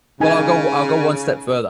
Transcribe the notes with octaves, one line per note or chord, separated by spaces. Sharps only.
C#3 D#4 G#5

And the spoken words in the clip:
Well, I'll go. I'll go one step further.